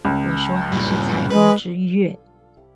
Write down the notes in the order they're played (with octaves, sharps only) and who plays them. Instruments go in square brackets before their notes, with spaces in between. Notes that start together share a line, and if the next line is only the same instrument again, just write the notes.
[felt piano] C#2
[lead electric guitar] G2 A#2
[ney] G#3 [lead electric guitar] B4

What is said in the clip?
我说它是彩虹之月，